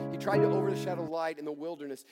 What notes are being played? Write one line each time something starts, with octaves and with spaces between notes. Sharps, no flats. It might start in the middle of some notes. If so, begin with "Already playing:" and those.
Already playing: C#3 G#3 C#4 E4
C#3 G#3 E4